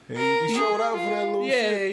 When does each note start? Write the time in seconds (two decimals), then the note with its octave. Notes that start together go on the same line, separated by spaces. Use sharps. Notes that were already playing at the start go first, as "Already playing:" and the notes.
0.17 A#4
0.55 G#4
0.94 F4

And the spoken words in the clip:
And he, he showed out for that little Yeah, shit.